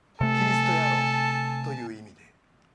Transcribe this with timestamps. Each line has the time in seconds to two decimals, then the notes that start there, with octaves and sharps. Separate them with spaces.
0.21 C3 A3 A4 G#5 A5